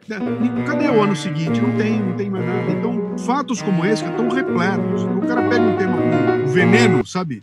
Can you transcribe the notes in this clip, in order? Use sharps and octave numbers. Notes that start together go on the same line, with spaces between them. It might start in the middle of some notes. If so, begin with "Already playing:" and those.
B3
A#2 A#3
B3
B2 B3
D4
D#4
D3 D4
A#2 A#3
G#3
G#3
B3
B2 A#3
G#3
F#3
G#3
G#3
B3
D#3
D#4
F4
F#4
F4
A#2 A#3
G#3
F#3
G#3
B3
D#4
G#2 F#4
F#4
F4
F4
F#4
B3
A#2 D#4
F4
F#4
A#2 G#4
F#4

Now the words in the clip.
Né? Cadê o ano seguinte? Não tem, não tem mais nada. Então, fatos como esse estão repletos. Então, o cara pega um tema como o veneno, sabe?